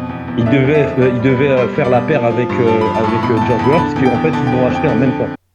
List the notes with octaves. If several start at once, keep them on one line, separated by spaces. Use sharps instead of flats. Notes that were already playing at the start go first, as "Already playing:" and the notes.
Already playing: F2 B2
E2
E2
D5
D3 E5
F2
E5
F2
G3 D5
G3
B4
B2
G3 C5
G3
D5
B2
F3
F3
G2
F3 A5
B5
F3
A5
A2
A5
B2 B5
A5
E2
A5
E2 B5
B5
D3 A5
E2
G5
E2
D3 A5
G5
F2
F2 G5
D3
F2